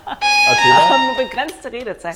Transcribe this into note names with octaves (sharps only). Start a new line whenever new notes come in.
G#5
A#5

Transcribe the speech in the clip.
Erzähl Wir haben mal. nur begrenzte Redezeit.